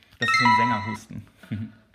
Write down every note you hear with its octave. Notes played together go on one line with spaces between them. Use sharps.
A#6
E6
C7
B6
B5